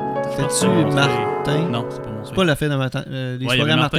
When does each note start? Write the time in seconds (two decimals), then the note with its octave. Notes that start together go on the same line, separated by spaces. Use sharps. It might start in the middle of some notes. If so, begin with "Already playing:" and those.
Already playing: C#2 B2 A3 G#5
0.16 C#5
0.39 B4
0.61 F#1 F#2 D3 F#3 B3 A4
0.83 F#4
1.06 G#4
1.28 A4
1.50 C#2 B2 G#3 C#4 A4
1.73 B4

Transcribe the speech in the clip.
C'était Montreuil. Martin? Non, c'est pas mon C'est pas la fin de Martin, euh, des Ouais, soirées Martin